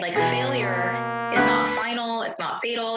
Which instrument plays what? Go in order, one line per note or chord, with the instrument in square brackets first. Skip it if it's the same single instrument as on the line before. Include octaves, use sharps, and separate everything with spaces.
[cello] B2 [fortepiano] E3 G#4
[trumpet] A#3
[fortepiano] D2 B3 F#5 [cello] B4